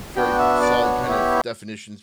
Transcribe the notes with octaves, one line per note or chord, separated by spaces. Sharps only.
B3 D4 F#4 G5
E5
D5
C#5
B3 E4 G4